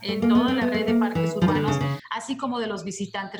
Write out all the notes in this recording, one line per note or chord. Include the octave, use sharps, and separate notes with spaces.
A3
A#3
B3
C4
B3
A3
A#3
E3
F3
D#3
D3
C#3
C#3